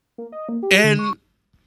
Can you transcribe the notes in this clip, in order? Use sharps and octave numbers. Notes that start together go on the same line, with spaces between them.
A#3
D#5
A#3
G4
D3
C#6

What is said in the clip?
él